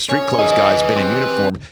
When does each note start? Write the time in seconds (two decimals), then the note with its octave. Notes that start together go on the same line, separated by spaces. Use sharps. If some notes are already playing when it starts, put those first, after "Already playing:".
0.09 C#4 A#4 C#5 D#6
0.39 G#4 B4 D#5 G#5
0.95 C4 G4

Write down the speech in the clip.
street clothes guys been in uniform